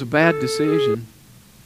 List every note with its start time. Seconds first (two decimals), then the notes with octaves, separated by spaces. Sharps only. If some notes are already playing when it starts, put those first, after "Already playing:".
0.23 A4
0.67 G#4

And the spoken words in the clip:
a bad decision.